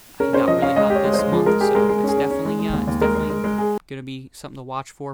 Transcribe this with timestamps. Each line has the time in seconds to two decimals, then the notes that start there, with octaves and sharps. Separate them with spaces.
0.20 C#4 A#4
0.33 C#4 C5
0.47 F3 D#5
0.62 C#4 F5
0.76 G#3 D#5
0.90 G4
0.95 C#5
1.04 G#3
1.14 C5
1.19 G#3
1.32 F3 G#4
1.46 G#3 A#4
1.61 G4 G#4
1.75 G#3 A#4
1.89 G#3 G#4
2.03 C#4 G#4
2.17 C#4
2.31 C#4
2.45 G#3
2.59 G#3
2.73 D#2
2.87 D#2
3.01 G#3 A#4
3.15 G#3
3.30 G#3
3.44 G#3
3.58 G#4